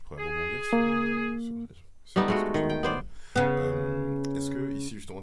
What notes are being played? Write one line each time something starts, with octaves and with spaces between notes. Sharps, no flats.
G#4
A#3
G3 A3 B3 D#4
G#3 A3 F#4
D#3
G5
B3 C5 D5
C#3 B3